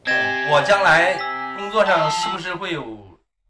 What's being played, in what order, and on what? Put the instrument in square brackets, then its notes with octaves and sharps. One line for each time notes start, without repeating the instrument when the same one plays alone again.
[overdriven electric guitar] C4 G4 [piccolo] D#5 [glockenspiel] G#6 A#6 E7
[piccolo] G#5
[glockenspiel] E6 B6
[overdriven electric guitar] F4 A5 [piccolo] E6
[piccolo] G#5 [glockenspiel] E6 F#7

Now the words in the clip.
对，我将来工作上是不是会有